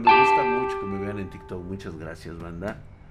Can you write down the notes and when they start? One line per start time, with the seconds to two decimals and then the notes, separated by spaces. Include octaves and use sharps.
0.07 G4 G5 A5